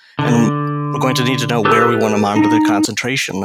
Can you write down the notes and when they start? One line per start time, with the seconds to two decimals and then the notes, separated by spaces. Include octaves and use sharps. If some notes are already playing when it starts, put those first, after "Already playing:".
0.19 D3
1.65 G4 A4 B4
2.36 D#4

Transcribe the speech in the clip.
And we're going to need to know where we want to monitor the concentration.